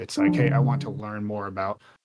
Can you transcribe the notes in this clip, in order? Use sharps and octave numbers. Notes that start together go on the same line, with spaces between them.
D4
F3
C#3